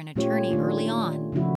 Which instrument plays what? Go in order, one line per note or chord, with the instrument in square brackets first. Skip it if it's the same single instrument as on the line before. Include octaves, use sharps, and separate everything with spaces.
[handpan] A#2 A3 C#4 F4 G4 C#5
D#3 A3 D4 F4
C#3 F3 A3 E4 F#4